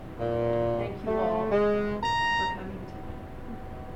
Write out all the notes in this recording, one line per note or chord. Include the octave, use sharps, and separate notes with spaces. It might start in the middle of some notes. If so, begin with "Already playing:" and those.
A#2
A3
G#3
A#5